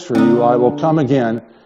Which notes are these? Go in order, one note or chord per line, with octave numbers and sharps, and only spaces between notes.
D3 C4 D#4